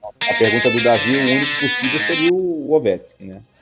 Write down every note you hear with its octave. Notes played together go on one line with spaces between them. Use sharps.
A#3
G#3
A4
A#3
D3
G#2
G#3
D3
B3
A2
G#2
C4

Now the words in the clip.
A pergunta do Davi, o único possível seria o Ovechkin, né?